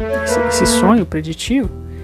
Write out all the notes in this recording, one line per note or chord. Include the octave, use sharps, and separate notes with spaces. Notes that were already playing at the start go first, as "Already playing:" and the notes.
Already playing: A3
C#5
A#3 B4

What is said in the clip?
esse, esse, sonho preditivo,